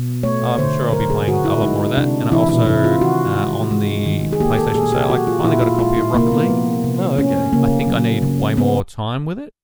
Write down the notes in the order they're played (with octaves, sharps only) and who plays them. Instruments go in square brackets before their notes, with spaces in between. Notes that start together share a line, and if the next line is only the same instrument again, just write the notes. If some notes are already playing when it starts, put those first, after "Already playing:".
Already playing: [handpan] B2
A3 C#5
D3 C5
F#3 A#4
G#4
D3 F#4
E4
G#3 D#4
C3 D4
E3 E4
E4
C3 E4
F4
D#3 F#4
G#3
G#3
D#3
G#4
A#3 G4
A4
A#2 G#4
G4
F#3 F#4
F4
A#2 E4
F4
G#3 F4
E4
C3 A#3
B3
F3
C3
A3 C#4
C#3 A#3
F#3
C#3
G#3 B3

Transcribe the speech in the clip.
I'm sure I'll be playing a lot more of that. And I also, uh, on the PlayStation sale, I finally got a copy of Rocket League. Oh, okay. I think I need way more time with it.